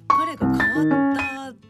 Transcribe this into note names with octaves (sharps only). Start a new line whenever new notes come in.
C#6
C2
A6
D#3
C#4
D#7